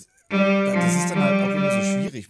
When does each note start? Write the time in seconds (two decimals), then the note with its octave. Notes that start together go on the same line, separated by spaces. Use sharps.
0.30 G3
0.72 F3
1.13 G3
1.55 G3